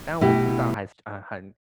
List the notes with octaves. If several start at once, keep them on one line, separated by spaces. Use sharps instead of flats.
B2 A3 E4 G4